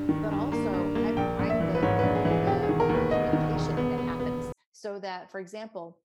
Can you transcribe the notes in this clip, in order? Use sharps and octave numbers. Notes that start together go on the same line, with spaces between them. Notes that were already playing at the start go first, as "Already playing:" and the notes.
Already playing: G2
D#3
G2
A#3
G2
A#3
A#1 G5
A#1
E5
E3
B4
G#2 C#5
B4
A#1
G#4
E3
G#4
E1 G4
G#4
D#3
A#4
D#2
B4
E1 D#5
D#3
E1
B3
B3
B3